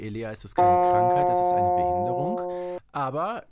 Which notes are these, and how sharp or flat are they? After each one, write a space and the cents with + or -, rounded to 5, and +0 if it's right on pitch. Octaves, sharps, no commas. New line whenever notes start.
F3 +40